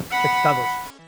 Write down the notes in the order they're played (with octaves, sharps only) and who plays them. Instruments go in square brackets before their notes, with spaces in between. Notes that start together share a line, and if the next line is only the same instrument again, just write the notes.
[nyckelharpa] F#5 B5